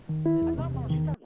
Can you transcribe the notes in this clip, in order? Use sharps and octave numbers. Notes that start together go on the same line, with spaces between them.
D#3
E4
E2
C3
E2
D#3